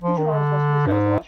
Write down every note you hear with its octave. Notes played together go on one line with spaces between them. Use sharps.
F3
D#3
D3
G2
G#2